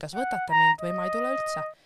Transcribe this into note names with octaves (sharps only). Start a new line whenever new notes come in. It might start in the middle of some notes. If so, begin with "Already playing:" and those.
F#5
A#5
D#5